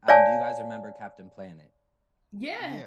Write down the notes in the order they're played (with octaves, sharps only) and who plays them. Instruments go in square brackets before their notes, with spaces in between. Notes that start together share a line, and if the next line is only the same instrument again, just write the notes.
[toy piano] C#5 D5 F5 G#5 A5